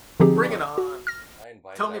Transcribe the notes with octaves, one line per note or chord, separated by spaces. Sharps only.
D3 F3 C4 D#4 G4 G#4
F#4
F6 A#6